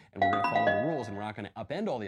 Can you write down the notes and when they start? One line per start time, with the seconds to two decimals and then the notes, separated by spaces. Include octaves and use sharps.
0.22 F5
0.33 D#6
0.44 B5
0.55 F5
0.67 D#5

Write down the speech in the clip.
and we're going to follow the rules and we're not going to upend all the